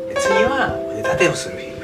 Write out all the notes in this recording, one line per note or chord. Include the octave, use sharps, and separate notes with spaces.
C#5
C5
A4
C5
C5
C5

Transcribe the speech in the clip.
次は腕立てをする日